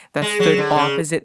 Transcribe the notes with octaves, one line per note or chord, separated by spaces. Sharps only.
G#3
F#3
D3
C#3